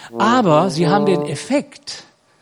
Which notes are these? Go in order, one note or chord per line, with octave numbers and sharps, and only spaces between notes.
A#2
C3
D3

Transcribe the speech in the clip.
Aber sie haben den Effekt,